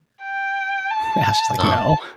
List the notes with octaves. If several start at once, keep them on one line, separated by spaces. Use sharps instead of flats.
G5
A5
A5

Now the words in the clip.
Ash is like, No. no.